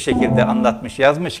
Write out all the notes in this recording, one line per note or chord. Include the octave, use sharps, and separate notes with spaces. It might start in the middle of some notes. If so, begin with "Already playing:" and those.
B3
A3
C3
A3